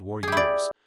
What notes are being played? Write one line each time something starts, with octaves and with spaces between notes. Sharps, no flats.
E4 G4 G#4 D5